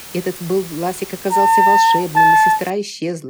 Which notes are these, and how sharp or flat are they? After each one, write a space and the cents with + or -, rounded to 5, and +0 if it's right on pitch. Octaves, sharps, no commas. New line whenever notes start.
A5 +45
A5 -20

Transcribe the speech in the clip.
И этот был ластик оказался волшебным, и сестра исчезла.